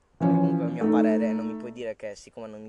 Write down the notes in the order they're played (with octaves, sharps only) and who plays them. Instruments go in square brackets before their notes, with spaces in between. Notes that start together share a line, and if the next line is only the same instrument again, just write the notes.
[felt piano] E3 F3 C#4
A3 D#4